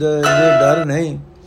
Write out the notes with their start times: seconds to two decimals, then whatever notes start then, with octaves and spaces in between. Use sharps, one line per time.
0.23 F4 E5 E6 F#6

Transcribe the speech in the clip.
ਦੇ ਡਰ ਨਹੀਂ,